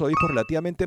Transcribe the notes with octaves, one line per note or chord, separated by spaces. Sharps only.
C#6 D#6 E7